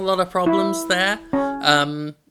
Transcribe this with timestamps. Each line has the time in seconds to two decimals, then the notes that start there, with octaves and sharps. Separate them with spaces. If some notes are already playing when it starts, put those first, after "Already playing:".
0.46 E4
1.33 C#4